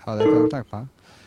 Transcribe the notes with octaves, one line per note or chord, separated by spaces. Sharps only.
D#4 A4 A#4